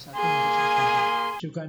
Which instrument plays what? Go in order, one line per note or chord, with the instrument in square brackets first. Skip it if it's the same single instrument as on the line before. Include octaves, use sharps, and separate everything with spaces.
[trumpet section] A#3 C6 [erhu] G#4